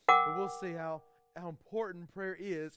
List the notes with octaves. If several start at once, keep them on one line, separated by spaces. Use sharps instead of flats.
A#4 F#5 G5 D6